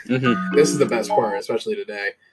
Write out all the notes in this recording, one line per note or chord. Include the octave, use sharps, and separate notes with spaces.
F#3 D#6 F#6 G6
D4 F4 G#4
D#5 G#5 A5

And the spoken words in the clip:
hmm this is the best part, especially today.